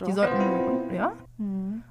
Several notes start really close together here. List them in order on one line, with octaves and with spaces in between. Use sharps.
B3 C5 F4 C4 E4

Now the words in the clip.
Die Doch. sollten nur, ja? Mhm.